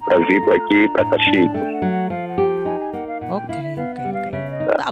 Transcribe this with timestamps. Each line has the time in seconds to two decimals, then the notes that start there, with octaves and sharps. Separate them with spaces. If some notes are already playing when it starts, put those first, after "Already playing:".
Already playing: A#5
0.16 A3
0.43 F4
0.72 D4
0.99 A2 A#5
1.17 A5
1.27 D4
1.36 A5
1.54 A3 G5
1.73 F#5
1.82 F#3
1.92 F#5
2.10 F3 F5
2.28 F#5
2.38 G4
2.47 G5
2.65 D#4 G#5
2.80 G#5
2.93 A#3 F#5
3.07 F5
3.21 A#2 F#5
3.35 G5
3.49 E4 F5
3.63 E5
3.77 B3 F5
3.95 F#5
4.05 G3
4.14 F5
4.32 C#3 E5
4.51 D#5
4.60 D#4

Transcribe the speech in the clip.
para vir para aqui, para Caxito. Ok, ok, ok. Tá